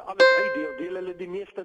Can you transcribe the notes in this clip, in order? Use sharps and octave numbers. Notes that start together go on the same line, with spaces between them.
C5